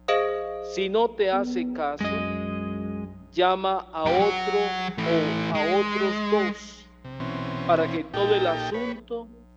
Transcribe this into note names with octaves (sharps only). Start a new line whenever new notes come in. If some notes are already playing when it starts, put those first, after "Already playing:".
G#4 C5 D#5 F5 D#6
B3
F#2 G#3 D#5
F2 G4
F#3 F#4
E3 A3
G#3
C3
B2 E3 C4 C#4
A#2 D#4 G4 A4 G5
B4 C#5